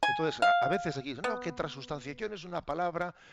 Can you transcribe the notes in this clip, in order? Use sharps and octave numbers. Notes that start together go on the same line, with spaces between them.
G#5
F5
B3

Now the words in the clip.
Entonces, a, veces aquí dicen, no, que transustanciación es una palabra